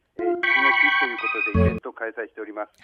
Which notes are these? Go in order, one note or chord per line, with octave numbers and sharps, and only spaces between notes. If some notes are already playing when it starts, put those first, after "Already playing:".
F4
G5 B5 C#6
D#6
F2 A3 C#5